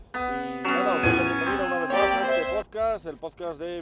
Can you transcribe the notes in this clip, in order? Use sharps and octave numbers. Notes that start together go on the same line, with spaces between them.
B3
F#3 B3 C#4
E2 A2 G#5
C4
A#3 G4 C#5 D5
C5 E5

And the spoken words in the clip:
y nada, os doy la bienvenida una vez más a este podcast, el podcast de